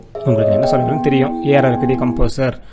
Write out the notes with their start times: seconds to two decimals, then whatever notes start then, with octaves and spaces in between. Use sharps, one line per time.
0.15 G#4 E5
0.27 G#4 C#5
0.38 D#5
0.48 B3 E5
0.63 G#4 G5
0.80 B3
0.95 B3
1.11 G#4
1.27 E4
1.43 B3
1.53 G5
1.59 G#4 G#5
1.76 B3
1.91 E4
2.07 G4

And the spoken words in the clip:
உங்களுக்கு என்ன சொல்லுறதுன்னு தெரியும். ஏஆர் பெரிய கம்போசர்